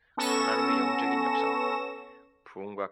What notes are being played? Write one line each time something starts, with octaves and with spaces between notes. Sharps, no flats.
B3 C#4 A4 C#6 A#6 E7